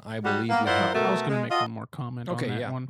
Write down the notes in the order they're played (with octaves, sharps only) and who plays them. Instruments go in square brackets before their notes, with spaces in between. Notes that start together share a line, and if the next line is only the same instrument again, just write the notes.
[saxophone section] G3 F#4
A#3 B3
E4 F4 A#4 C5 D5 F#5
B2 A3 A#4
G#3
F4 F#4 A4 D#5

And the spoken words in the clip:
I believe we I, have. I was going to make one more comment okay, on that yeah, one.